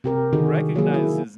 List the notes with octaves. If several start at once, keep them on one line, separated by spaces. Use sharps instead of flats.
C3 G4 A#4
D3 D#3 D#4 F#4 G#4
F3 F#3 A#3 G#4
E4